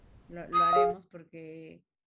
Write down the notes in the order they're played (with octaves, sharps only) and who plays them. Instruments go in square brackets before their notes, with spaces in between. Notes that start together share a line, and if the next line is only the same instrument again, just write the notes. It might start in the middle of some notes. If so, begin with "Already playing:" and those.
[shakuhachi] D#6
[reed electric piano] G#4 F5